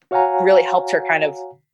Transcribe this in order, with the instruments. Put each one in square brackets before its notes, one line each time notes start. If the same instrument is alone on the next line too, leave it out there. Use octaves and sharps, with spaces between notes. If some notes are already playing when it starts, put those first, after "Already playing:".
[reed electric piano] F#4 C#5 F5 F#5 G#5 A#5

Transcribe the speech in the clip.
really helped her kind of